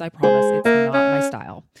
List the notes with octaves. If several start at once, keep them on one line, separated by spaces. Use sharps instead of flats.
G#3 G#4 C5
A#3 E5
C#4